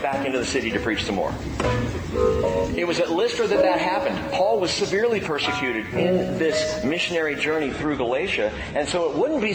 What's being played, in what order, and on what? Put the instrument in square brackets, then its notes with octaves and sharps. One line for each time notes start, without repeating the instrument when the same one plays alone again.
[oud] C#4
B3
A#2 B3 D5
[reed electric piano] G4 A4 B4 C6 D#6
G#4 A#4 C#5 D5 E5 A#5
B3 G#4
[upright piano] D#4 E4 C#5
[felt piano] F#5 B5 D6 F6
B2 F#3
D#5 B6
B6